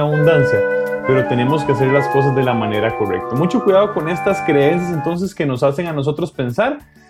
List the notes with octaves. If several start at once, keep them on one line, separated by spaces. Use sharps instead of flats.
C5
D3 G#3 D4 B4
C5
D5
G#5
G#5
B5
G#5
B5
G#5
B5
B2 B3 F4 G#5
G#5
G5
F5
G5
D6
D6
D#6
G2 D3 G#3 D4 F4 D6
D6
G5
G#5